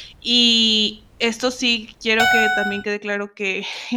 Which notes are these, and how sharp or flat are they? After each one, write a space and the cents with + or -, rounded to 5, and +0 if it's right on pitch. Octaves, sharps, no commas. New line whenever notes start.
F#5 +10